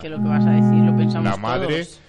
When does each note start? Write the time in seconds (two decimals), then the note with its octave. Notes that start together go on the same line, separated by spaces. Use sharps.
0.14 B2 G#3